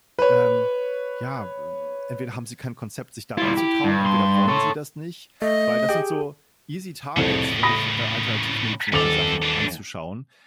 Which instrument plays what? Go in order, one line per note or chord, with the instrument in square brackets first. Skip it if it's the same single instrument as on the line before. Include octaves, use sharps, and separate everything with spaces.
[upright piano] B4 C#5
[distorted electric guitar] G3 F4 [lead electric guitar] E4
[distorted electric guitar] G4
G2
[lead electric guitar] C6
[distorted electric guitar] A4 C#5
[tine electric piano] A3 [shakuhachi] D#5
[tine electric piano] G4 G#4 G5
[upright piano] C2 F2 [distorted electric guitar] A2 C#3
[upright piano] B5 D#6 A#6
[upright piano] D#1 D6 F7 [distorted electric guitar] F2 A4
[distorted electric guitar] E3 D4